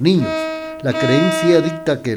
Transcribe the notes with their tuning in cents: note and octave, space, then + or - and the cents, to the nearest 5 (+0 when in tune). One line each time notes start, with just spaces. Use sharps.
D#4 +35
D#4 +45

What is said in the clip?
niños. La creencia dicta que